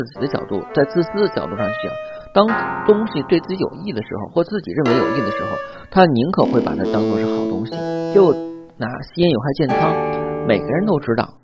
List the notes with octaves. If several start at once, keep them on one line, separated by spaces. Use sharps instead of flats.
G2
B3
A3
D#5
F#2 C3 F3 G#3
E4 A#4 B4 C#5 D5
D1
A2
E3
D#2 D3 D4 F#4 G4 G#5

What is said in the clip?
己的角度，在自私的角度上去想，当东西对自己有益的时候，或自己认为有益的时候，他宁可会把它当做是好东西。就拿吸烟有害健康，每个人都知道，